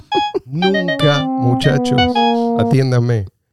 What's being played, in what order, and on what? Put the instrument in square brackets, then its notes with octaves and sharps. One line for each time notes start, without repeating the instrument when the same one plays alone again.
[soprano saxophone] G#5
[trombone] C#4 [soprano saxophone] G5
[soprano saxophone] D#5
D#5
D5
[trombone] C4
[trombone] B3 [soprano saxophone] D#5
[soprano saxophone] F#5
[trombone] A#3 [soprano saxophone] G#5